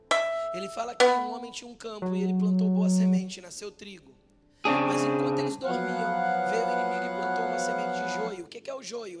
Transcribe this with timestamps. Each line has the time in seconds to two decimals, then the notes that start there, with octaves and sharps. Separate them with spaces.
0.11 E5
1.00 B3
2.02 F#3
4.65 C#3 C4 D4 G#4
5.64 F3 F#3 B3 F5 F#5